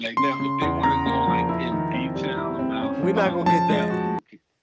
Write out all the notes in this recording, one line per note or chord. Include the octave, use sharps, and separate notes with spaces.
C#3 C6
C#3
E2
C#3 A#5
A#3
F3
E4
D#3
C4
G3
E4
C4
C#4
F3
F3
F3 A5
G#3
F#4